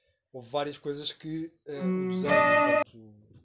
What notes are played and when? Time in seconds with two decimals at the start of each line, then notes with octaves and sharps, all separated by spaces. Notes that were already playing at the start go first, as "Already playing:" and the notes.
1.75 F#3
2.26 D4 D#5